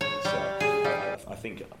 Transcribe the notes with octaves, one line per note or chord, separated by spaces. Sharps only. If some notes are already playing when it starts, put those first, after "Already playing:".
C#5
G3
G#4
G3